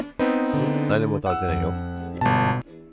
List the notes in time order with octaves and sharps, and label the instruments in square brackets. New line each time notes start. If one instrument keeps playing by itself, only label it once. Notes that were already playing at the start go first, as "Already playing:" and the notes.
[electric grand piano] B3 C4 D#4 [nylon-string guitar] B4
[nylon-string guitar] D3
[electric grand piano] F#5 E6
[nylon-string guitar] F2
[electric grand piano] G1 A5 [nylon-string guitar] G#2 B2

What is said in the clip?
うん？何も食べてないよ。